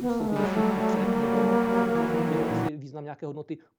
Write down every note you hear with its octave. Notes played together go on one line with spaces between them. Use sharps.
B3
A#3
A3
G#3
G3
F#3
G3 A3
A3
A#3
F#3
E3
D#3
D3
A#2